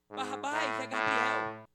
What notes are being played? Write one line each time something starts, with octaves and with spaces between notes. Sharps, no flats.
G#2
A2
A2